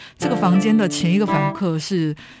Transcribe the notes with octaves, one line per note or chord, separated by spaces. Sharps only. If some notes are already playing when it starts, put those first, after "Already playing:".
D3 F3
D5 E5
G3 E4